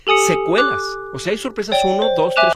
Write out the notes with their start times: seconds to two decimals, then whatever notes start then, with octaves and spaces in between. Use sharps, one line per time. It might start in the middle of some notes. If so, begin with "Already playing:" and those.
0.07 G4 A4 G#5 D#6 C#7
0.58 D6 F#6
1.72 C#5 D5 G5
2.02 C5
2.36 E5 G#5 D6 F#6 E7 F7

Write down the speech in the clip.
secuelas. O sea, hay sorpresas 1, 2, 3,